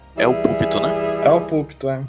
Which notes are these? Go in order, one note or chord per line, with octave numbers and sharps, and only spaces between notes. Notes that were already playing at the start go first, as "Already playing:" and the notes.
E3 G3 G#4 E5